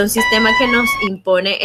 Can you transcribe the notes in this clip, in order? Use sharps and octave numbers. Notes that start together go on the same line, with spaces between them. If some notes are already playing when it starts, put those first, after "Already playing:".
B5
C#6